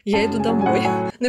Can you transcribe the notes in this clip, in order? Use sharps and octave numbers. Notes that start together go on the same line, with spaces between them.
F#2 A5
C#3
G#5
F#3
G#5
A2 F#5
F#3 G#5